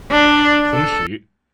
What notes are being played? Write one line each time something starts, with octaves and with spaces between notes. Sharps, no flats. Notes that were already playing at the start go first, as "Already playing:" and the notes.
D4
A4